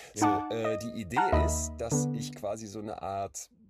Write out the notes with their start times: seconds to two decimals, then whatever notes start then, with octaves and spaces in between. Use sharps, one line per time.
0.22 D#4 F#5 A5 D6
0.65 D#5
1.17 F#5 A5 A#5 F6 F#6
1.32 D#2 D#5 E5 B5
1.92 D3 B3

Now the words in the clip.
So, äh, die Idee ist, dass ich quasi so eine Art